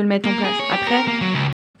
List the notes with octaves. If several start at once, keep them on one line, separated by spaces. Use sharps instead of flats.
A#3
G#4
C#5
G4
A#4
A#3
F#3
C#2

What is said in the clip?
le mettre en place. Après, il